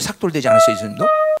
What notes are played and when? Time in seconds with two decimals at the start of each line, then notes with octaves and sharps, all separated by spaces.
0.46 E5
1.01 D#5